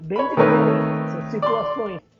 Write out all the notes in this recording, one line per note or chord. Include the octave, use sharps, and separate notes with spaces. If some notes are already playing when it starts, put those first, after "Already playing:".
C#5 B5
D#3 A3 C4 A#4 B4 C#5
D5 C6